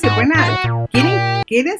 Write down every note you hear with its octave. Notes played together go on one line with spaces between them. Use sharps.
G#2 F#4
A2 F4
F#4
A#2
A#2 G4
B2
A#2